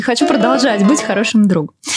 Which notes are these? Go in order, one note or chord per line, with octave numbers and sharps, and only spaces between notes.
D#4 F4
E4 F#4
D4 E4
B3
A3
G#3
A3